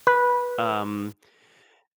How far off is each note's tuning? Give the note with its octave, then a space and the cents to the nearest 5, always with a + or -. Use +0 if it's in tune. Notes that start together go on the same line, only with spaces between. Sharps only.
B4 -15